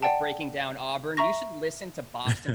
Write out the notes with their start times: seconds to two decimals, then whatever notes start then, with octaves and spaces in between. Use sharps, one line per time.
0.02 D5 F#5 G5 A5
1.17 E5 A#5 C#6 A#6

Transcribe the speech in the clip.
with breaking down Auburn. You should listen to Boston